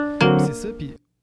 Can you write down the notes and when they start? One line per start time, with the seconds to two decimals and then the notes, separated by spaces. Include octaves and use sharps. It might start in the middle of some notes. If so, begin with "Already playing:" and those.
Already playing: D4
0.20 D3 F#3 A#3 C4 F#4